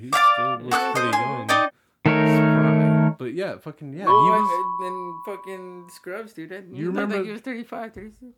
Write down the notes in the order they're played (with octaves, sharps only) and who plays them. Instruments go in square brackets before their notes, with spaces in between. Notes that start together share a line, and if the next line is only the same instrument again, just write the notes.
[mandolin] D5 E5 F5 D6
F#4 A4 D#6 F#6
C5 D#5
G#5 C6
D#4 D5 D#5 G5
[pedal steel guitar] D#3 A3 D#4 A#4 C#5
[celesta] B5 C#6